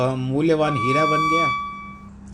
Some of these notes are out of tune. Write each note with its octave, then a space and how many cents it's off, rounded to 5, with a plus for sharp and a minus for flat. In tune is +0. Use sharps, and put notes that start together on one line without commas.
D6 -40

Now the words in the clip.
मूल्यवान हीरा बन गया।